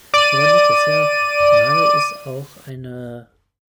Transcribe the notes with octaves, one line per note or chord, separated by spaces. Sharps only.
D5 D#7